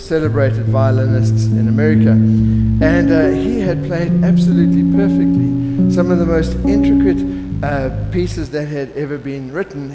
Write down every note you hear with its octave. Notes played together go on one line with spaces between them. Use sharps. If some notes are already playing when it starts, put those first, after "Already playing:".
A2
A2
A2
A3
A2
B1
C#4
F#4
D3
F3
C#4
C#4
B2
F#3
B1
C#4
G#1
G#1
G#2